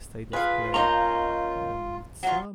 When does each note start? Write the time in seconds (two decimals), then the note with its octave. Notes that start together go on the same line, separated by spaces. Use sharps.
0.33 F4 G#4 B4 F5
0.74 A#3 C#4 D#4 A#5 C6
2.23 F#3 F4